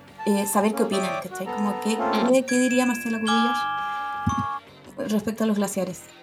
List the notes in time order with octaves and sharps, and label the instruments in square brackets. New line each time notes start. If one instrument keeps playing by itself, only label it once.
[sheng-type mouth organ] A5
A#3 C#4
C#5 D5 E5 G5 D6 D#6
F#4
B3 A4 A#5
A3 A#3 C4 C#4 F4 A4
[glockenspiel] G#6 D7
E7
G#5 D6 F6 G#6 G7
C#6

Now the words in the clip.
eh, saber qué opinan, ¿cachai? Como qué, Mm. qué, qué diría Marcela Cubillos respecto a los glaciares.